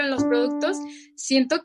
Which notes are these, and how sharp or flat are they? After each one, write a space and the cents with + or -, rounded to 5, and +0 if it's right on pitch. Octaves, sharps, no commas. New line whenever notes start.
D4 -10